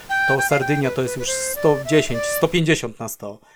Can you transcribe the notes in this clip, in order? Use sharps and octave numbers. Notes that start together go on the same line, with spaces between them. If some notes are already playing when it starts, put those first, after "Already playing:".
G5
G5
F5
G5
B4
B4
B4
C5
D5
E5
E5
D5